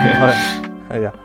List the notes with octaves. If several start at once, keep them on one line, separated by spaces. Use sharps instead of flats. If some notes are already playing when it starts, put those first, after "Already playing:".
Already playing: F#3 A3 D4 F#4 G5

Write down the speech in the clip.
Hori hori da.